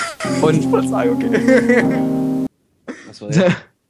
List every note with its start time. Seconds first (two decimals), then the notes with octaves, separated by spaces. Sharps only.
0.24 F2 C3 G3 C#4
0.64 C4
1.02 C#4
1.22 A#3
1.41 A#3
1.61 A#3
1.80 D#3 G3 C4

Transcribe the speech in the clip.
Und Ich wollte sagen, okay. Was war das?